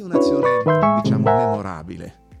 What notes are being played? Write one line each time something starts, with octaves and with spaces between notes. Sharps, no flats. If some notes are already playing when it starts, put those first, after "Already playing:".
C#4 D4 E4 F#4 B4 C#5
B4 D5 C#6 A6
D#3 B4 E5 C6 G6
A2 G#3 E5 G#5 C#6
A2 C3 D#3 G#3
A#4 C5 E5 F#5 G#5 A#5